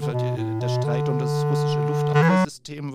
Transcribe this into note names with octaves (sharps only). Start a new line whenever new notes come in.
D3
B2
A2
B2
D3
D3
E3
F#3